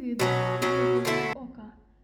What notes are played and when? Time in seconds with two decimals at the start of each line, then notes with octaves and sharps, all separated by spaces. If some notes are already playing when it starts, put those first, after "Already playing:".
0.19 B2 F#3 C#4
0.62 B2 F#3 C#4
1.05 D3 A3 E4 A4